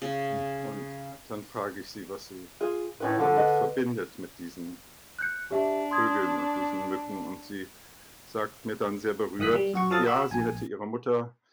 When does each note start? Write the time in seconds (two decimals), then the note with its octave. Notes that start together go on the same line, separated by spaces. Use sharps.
0.02 C#3
2.61 F4 G#4
3.00 A2 D#3 C#4 B4
3.18 D3 F3 C#4 A4
3.37 B4 D#5
5.19 F#6 G6 C#7
5.51 D4 G4 E5
5.91 C6 D#6 G#6
9.39 G1 D#3 D#6 F#6 B6
9.55 G3
9.74 F#2 F#4 C#6
9.90 F3 F#3 A4 F5 D#6 A6
10.06 F#4 B5 E6
10.31 A#1 G#5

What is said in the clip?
Mhm. Und dann frage ich sie, was sie damit verbindet, mit diesen Vögeln und diesen Mücken. Und sie sagt mir dann sehr berührt, ja, sie hätte ihre Mutter